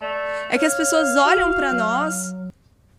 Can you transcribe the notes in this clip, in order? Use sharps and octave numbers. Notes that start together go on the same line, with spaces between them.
A3 D5
C#5 F5
F#4
F#3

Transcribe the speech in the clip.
É que as pessoas olham para nós